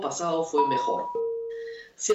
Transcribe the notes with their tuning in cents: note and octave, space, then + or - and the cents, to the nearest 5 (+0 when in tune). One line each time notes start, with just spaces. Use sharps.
B5 -35
A#4 -25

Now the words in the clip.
pasado fue mejor. Si